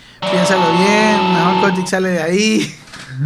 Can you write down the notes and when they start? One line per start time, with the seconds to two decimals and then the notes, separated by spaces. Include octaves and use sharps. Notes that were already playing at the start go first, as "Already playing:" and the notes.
0.23 E3 F#3 D5
0.56 A5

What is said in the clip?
piénsalo bien, mejor Kotick sale de ahí.